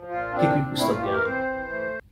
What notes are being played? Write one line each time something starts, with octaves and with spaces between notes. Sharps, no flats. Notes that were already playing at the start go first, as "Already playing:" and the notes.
Already playing: F3
A#2 F4
C4 D4
A#2
A3 E4
F4
E3 G4
A#4
C4 C5
E3
A3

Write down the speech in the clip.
che qui custodiamo.